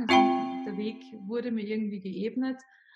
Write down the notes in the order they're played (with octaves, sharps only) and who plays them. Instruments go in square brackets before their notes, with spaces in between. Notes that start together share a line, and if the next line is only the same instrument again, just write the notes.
[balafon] C4 F4 E5 G5 B5